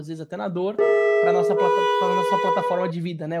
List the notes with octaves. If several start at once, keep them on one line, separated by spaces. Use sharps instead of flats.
G#4 A#4 E5
B4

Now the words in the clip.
às vezes até na dor, para nossa para nossa plataforma de vida, né?